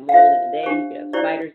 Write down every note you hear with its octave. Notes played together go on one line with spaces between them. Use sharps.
F5
F4 C5 E5
D4 G4 C5
E4 G4 C5 D5